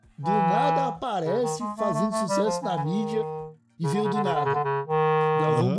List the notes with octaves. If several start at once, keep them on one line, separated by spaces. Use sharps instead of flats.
E3
C#3
D#3
G#3
A3
A3
A3
G3
F3
E3
E3
D#3
C#3
D3
C#3
D3
C#3
D3
C#3
D3
C#3
D#3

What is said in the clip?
do nada aparece fazendo sucesso na mídia e veio do nada. Galvão Aham.